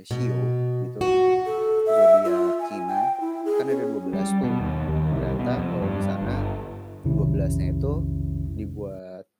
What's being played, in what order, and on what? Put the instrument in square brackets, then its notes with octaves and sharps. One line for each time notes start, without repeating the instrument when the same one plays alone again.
[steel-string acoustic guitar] B2
F#4
[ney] A4
E5
F4
G#5
G5
E4
G#4
C#4
[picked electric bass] G3
B2
D#2
D#2
C2
B2
F2
G2
G1
[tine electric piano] B1 F2 C3 D#3 C#4 E4